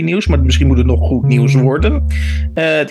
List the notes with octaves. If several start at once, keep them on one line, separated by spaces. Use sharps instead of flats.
D#2
C#3
D2